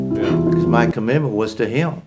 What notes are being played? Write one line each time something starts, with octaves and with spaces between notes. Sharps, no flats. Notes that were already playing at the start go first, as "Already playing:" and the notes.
Already playing: C2
G3 E4
F4
E2 E4
E3 F4
E2